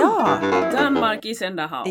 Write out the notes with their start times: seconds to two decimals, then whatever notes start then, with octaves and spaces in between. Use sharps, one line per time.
0.19 F4
0.25 G2 E4
0.42 G2
0.51 F#2
0.55 F4
0.62 E4
0.70 D#4
0.77 F2 D4
0.94 E2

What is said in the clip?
Ja! Danmark is in the house.